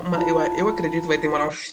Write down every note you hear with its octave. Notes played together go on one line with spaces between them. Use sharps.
E4 F4 A5 A#5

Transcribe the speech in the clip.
uma eu, eu acredito vai demorar uns